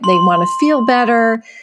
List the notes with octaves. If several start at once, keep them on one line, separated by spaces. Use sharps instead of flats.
C6 F#7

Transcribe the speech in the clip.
They want to feel better.